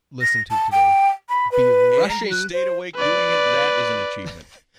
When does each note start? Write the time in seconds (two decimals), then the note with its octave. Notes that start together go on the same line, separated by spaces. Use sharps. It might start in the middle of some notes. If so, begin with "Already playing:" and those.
0.21 A#6
0.50 A5
0.71 G5
1.28 B5
1.51 B4
2.09 A#5
2.30 F#6
2.52 C5
2.95 B4 D5